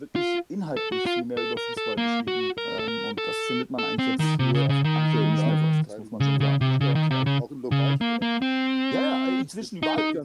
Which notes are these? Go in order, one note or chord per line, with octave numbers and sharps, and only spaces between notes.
F4
A4
F#4
F4
A4
A#4
A4
A#3
F#4
A#4
A4
A#4
A4
A4
C4
D#3
C3
C#3
C#3
D#3
C#3
C#3
C3
C#3
D#3
C3
C#3
C#3
A#3
A#3
C4
D#4
D#4